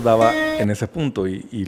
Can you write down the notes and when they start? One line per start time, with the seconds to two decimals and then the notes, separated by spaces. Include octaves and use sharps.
0.21 D#4